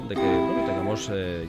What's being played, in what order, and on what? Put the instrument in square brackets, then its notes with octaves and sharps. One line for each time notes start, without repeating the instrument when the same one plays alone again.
[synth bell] C4 G4 G5 [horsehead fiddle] E4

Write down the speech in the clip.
de que bueno, tengamos eh,